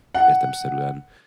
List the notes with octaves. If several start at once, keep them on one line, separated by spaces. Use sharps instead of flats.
F#5